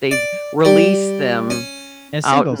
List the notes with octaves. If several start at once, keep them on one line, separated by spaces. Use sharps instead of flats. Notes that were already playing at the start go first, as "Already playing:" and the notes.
D5
G3
C#4